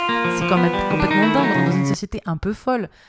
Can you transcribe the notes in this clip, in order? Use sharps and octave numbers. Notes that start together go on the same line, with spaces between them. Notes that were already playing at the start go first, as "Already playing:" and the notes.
Already playing: F4
A#3
F3
F3
B3
G3
D#3
D4
D#3 D#4
A3 E4
F#3 D#4
C#3
C#3